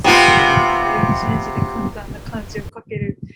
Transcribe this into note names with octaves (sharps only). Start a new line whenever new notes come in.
C3 B3 F4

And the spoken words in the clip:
さすが、うんもう幼稚園児で簡単な漢字を書ける